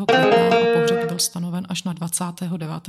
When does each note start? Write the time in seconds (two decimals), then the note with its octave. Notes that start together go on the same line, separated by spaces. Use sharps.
0.09 A#3
0.13 C4
0.23 G#3
0.32 A#3
0.51 A#3